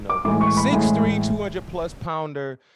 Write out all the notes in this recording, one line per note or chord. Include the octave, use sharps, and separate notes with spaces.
D6
A2 E3 G#3 D6
C#6
B5
A2 E3 G#3